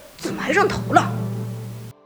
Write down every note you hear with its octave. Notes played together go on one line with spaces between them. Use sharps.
A#2 C#3 E3 F#3 G3 A3